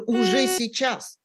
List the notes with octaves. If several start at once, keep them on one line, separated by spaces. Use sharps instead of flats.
F#4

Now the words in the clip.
уже сейчас.